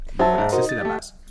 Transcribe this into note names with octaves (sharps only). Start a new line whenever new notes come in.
F#3 C5 E5 A5
G#2
D#4 F#4 A#4 C5
A6
A3 G4